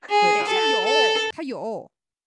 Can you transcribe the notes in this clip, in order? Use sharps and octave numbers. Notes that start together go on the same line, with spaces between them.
G#4
A4
A4